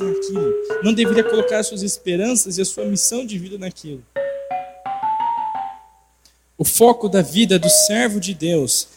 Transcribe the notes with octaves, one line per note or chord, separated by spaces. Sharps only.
G4
G#4
A4
A#4
A4
A#4
B4
C5
C#5
F#5
G5
A5
A#5
A5
G5
D#5